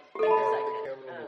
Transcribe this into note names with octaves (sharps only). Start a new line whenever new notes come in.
G4 A4 D#5 A5 B5